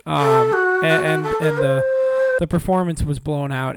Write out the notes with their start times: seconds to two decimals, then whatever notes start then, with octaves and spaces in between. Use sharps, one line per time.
0.18 A4
0.53 F#4
0.88 F#4
1.06 F#4
1.23 A4
1.40 A#4
1.58 C5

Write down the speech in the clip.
Um, and and the the performance was blown out.